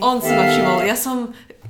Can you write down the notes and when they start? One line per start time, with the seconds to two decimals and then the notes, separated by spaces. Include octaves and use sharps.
0.22 D#3 B3 G4 A4 E5 F5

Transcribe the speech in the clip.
On si ma všimol. Ja som